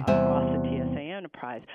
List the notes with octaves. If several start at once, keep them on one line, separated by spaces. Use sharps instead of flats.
E2 C3 G3 C5 E5 G#5